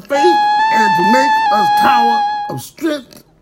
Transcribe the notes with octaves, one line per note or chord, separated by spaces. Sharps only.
G#5
A5
A5
G#5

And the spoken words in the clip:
faith, and to make us tower of strength,